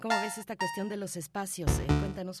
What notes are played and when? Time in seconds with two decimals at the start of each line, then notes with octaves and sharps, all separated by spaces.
0.10 F5 A5 A#5
0.61 A#5
1.67 A1 D2
1.89 D2 D3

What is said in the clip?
¿cómo ves esta cuestión de los espacios? Eh, cuéntanos